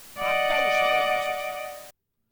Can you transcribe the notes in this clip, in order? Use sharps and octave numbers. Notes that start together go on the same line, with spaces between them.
D5 D#5 F#5 D6